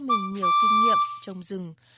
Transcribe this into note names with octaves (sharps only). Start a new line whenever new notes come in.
D6
D6